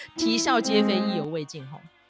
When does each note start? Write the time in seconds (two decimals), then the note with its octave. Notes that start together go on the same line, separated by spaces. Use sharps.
0.18 E4
0.64 G#3 C4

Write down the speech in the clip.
啼笑皆非，意犹未尽哦。